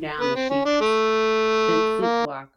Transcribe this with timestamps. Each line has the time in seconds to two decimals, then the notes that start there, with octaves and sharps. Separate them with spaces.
0.20 B3
0.35 C4
0.50 C#4
0.65 D4
0.81 A3
2.00 A#3